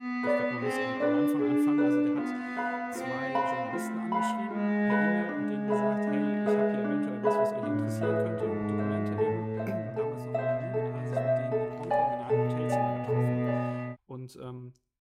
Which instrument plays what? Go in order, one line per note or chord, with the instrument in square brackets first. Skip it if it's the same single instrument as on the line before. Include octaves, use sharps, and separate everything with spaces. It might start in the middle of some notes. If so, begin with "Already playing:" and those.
Already playing: [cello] B3
[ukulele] B4 D5
[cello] C4 [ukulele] G#4
[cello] D4 [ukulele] B4 D5
[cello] D4 [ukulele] G#4
[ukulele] B4 D5
[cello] B3 [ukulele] F4
[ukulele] B4 F5 B5
[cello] C4 [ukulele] F4
[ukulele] B4 F5 B5
[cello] A3 [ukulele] F4
[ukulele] B4 F5 B5
[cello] G#3 [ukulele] F4
[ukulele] B4 F5 B5
[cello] G#3 [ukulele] D4
[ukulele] G#4 B4 E5
D4
G#4 B4 E5
D4
G#4 B4 E5
[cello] A2 [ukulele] D4
[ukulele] G#4 B4 E5
[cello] G#2 [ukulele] A4
[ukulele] C5 E5
[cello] A2 [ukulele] A4
[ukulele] C5 E5
[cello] B2 [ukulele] A4
[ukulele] C5 E5
A4
C5 E5
A4
D5 G#5
[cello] B2 [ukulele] A4
[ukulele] D5 G#5
[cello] B2 [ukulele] A4
[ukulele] D5 G#5